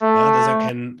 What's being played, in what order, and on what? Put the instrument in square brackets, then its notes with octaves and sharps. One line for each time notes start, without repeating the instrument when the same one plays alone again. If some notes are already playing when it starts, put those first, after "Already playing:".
Already playing: [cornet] A3